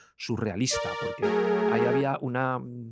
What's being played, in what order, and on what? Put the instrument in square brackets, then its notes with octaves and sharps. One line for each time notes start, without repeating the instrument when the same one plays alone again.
[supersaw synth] A#4 D5
[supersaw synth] F#3 A3 A#4 [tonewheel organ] G#4